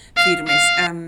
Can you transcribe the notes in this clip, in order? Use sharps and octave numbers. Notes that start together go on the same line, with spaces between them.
F5
F5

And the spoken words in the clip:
firmes.